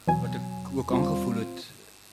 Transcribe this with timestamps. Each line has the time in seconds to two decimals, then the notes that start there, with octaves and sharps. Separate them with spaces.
0.07 E2 B2 F#3 G#5
0.90 G3 C4 F4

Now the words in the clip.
wat ek ook aangevoel het